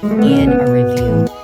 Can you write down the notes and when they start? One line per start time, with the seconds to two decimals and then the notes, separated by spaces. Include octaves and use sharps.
0.03 G#3
0.11 A3
0.19 B3
0.26 B2 C#4
0.47 B3
0.67 B2
1.07 A2 E3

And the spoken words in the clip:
and a review.